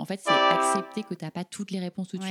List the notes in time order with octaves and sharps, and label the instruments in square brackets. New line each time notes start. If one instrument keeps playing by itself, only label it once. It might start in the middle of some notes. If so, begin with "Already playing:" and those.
[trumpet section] C4 E4 G4 D5